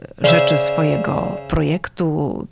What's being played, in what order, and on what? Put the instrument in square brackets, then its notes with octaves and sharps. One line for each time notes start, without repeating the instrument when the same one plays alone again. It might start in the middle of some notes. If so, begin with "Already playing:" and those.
[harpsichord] C#3 C5 E5 [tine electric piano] D5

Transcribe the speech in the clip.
rzeczy swojego projektu.